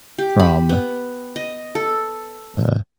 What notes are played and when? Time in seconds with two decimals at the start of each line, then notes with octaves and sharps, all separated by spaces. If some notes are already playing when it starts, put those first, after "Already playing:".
0.18 G4
0.39 B5
0.69 B3
1.36 D#5
1.75 A4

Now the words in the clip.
from uh,